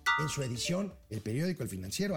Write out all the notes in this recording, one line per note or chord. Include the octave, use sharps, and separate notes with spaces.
A#5 D6 D#6 F6 F#6 B6